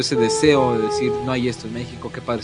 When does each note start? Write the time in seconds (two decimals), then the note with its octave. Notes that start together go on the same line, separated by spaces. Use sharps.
0.15 A4
0.54 G#4